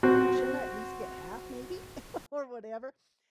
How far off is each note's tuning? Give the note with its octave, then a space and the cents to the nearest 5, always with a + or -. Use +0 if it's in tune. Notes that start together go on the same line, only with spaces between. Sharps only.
C4 +0 F#4 +0